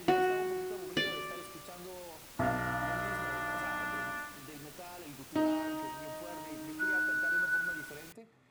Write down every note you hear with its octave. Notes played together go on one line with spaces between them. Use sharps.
F#4
D5
B1 D4 F5
D#4
F#6